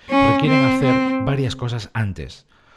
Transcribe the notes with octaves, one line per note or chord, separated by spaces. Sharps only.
C#4
C4
C4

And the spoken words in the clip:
requieren hacer varias cosas antes.